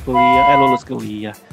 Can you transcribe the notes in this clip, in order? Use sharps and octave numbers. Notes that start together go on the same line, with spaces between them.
F5 B5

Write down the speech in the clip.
kuliah, eh lulus kuliah.